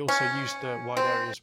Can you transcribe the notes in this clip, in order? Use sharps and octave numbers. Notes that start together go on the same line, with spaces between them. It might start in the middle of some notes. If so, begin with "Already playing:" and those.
C#4
C4